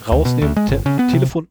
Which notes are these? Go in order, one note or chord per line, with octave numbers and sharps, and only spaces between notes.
D2
B2
D2
G#3
G1
C#3
B3
C3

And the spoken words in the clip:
rausnehmen, Te Telefon,